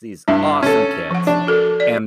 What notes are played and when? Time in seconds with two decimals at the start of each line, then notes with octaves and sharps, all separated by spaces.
0.28 G2 D4 E4
0.63 C#4 A4
1.11 F3 F#5
1.27 D4
1.47 F#4 A4 A#4
1.80 D5